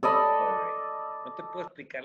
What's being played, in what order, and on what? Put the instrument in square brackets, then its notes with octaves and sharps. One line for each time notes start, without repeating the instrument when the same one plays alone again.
[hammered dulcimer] A4 D5 D#5 B5